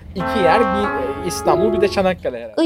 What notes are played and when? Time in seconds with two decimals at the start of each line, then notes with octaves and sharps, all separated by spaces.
0.20 A3 C4
0.83 C#4 G#4
1.45 F4 F#4 E5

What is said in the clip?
iki yer bir e, İstanbul bir de Çanakkale herhalde.